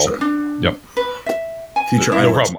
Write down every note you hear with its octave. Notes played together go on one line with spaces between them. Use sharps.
D4
B4
E5
G#5
E4